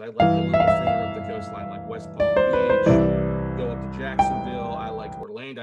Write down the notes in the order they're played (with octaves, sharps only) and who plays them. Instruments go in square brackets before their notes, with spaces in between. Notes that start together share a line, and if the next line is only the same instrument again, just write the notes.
[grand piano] G2 E3 F5
E5
F5
E5
F5
D5
C5
B4
C5
C2 C3 E3 D5
G5